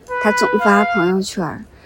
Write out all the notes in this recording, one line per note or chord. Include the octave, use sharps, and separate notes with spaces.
B4
F5